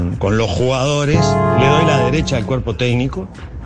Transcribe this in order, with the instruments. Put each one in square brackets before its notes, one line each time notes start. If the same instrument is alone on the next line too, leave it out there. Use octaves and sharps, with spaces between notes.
[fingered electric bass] G#2 C#3 [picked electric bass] F#3 [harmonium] A3 F4 G#4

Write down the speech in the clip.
los jugadores, le doy la derecha al cuerpo técnico.